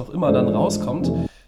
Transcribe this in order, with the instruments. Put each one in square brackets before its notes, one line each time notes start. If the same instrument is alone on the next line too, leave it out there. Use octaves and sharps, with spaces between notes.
[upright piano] D5
A1 G#2 F3 G#3 D4 A4 C5
F1 C3 E3 A3